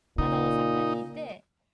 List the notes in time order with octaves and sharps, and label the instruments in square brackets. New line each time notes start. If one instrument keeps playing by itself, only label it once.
[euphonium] A#2 [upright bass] C#3 [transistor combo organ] D#4